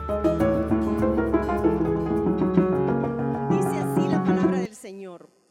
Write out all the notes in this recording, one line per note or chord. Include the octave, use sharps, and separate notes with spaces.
G#3 D#5
E3 D#5
A2 C#5
A2
A2
G#3
A2 C5
A2 A#4
G#3 E4
G#3 F4
E3 A4
E3
G#4
G#3
A2 G#4
F#3
F#3
F#3
C#3
A#3
A#3
C#3
C#3
F#3 G4
C#3
C#3
F#3
F#3 F#4
F#3 F#4
F#3 E4